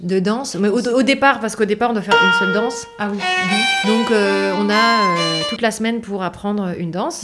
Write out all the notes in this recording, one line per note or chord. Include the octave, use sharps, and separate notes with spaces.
A#4
F#4
G5
B4
D4
C6
D5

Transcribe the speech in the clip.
de danse. Mais au, au départ, parce qu'au départ, on doit faire une seule danse. Ah oui. Mhm. Donc, euh, on a euh, toute la semaine pour apprendre une danse.